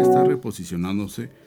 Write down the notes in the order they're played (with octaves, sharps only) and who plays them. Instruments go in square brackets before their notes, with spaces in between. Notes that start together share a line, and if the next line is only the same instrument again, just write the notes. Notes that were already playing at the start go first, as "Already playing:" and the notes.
Already playing: [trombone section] B2 F#3 C#4 F#4